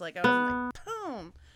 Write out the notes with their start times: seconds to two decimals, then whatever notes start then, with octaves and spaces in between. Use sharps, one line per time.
0.24 B3